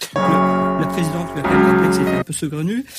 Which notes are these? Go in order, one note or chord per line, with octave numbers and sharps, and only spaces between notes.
F#1 F#2 C#3 C#5
C#2 C#3 F#3
D#5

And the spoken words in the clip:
Donc le, la présidente lui a quand même rappelé que c'était un peu saugrenu.